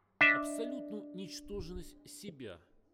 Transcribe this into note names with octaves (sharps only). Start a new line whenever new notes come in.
D4 D#5 E5